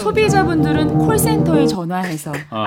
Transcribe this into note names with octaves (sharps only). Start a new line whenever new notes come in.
E1
D#2 D#3
E1
D#2 D#3
E1
D#2 D#3
E1
D#2 D#3
E2
D#3 A#3